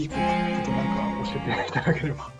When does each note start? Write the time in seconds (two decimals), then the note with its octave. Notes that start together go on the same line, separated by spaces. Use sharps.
0.11 F3 G#3 C4 G#5
0.66 F3 G#3 C#4 A#5
1.22 F3 A#3 C#4